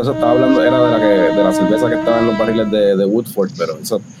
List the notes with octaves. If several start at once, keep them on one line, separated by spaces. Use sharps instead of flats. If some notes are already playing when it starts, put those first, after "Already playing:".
D#4
E4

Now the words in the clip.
Eso estaba hablando, era de la que de la cerveza que estaba en los barriles de, de Woodford, pero eso